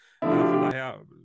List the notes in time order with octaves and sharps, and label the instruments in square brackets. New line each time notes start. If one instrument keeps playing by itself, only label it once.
[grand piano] D3 F3 A3 D4 [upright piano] E4
[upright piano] F4
G4
G4